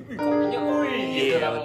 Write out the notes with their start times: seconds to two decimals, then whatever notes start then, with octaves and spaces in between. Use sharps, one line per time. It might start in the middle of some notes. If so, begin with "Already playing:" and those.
0.18 D4 A#4
0.31 G#4
0.44 G4
0.56 D4 A#4
0.69 C5
0.82 G#4
0.94 C4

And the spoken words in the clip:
kopinya, wih. Iya Gitu lah betul.